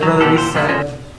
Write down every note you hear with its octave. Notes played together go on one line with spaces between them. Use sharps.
F#3
B2 D3 G4 A4
A#2 A#4 C5
F2 C3 D#3 A3 E4
C#4 F4 C5 C#5 D#5 G#5